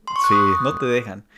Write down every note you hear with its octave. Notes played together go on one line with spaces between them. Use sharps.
C6
C#6
F#6
D#6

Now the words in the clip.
Sí. no te dejan.